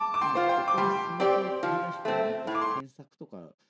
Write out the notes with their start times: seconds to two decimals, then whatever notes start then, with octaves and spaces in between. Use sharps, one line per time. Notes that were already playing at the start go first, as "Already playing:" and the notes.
Already playing: A5 D6
0.14 D6
0.21 G5 C6
0.35 F4 C5
0.49 G5 C6
0.68 D6
0.78 G3 G5 C6
1.20 C4 G4 D5
1.63 F3
2.05 A3 C4
2.47 A2
2.55 D6
2.61 C6